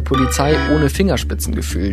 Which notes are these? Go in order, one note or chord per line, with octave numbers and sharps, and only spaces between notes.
B4 G5 D6 D#6 A#6
C#3 E4 F#5 G#6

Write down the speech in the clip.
Polizei ohne Fingerspitzengefühl,